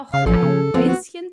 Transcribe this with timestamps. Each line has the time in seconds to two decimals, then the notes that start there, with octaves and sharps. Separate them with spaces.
0.14 C#3 F5
0.26 A1 F3 C#4 A4
0.43 C#3
0.74 D2 F3 B3 C4
0.88 F#4